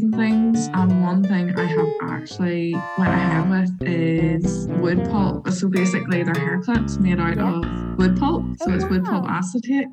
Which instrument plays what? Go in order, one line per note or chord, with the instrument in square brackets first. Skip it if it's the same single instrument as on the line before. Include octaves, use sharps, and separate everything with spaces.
[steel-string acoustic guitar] B2
D2
D3
G#2
E3
D5
A4
G#4
D#4
G#2
[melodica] F4 D5 A5
[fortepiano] C2
[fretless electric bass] C3
C2 D#3 F3
C2 E3 G3 B3
B2 D3 E3
E2 G2 C3 A#3
C#2 B2 D3
[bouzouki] A#3
C#3
C#3
[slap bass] C#2
A#1
B1
E2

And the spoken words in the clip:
and things. And one thing I have actually went ahead with is wood pulp. So basically, they're hair clips made out yeah. of wood pulp. So oh, it's wow. wood pulp acetate.